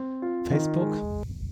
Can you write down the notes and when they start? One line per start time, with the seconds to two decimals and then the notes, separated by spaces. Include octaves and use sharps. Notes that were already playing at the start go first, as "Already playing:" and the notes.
Already playing: C4
0.22 F4
0.52 D#3
0.80 G#3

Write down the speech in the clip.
Facebook,